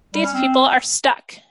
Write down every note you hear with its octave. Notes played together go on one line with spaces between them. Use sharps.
G3
C#4
C4